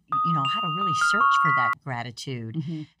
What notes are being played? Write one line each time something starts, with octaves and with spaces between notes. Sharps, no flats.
D#6
F7
D#6
F6
C#6
B6